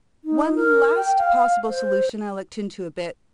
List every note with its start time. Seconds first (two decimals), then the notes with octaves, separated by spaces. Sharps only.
0.24 D#4
0.55 A#4
0.97 G5
1.18 F5
1.69 C5